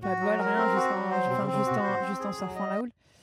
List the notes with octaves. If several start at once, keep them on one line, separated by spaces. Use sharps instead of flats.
F#4
F#3
A#4
C4
F#4
F#3
C5
C4
C4
F#4
C5
C4
G#4
F#3
D#5